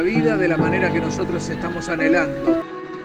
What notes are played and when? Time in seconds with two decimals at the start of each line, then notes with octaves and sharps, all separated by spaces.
0.15 D#3
0.59 G1
1.99 C#4
2.47 E4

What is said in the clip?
vida de la manera que nosotros estamos anhelando.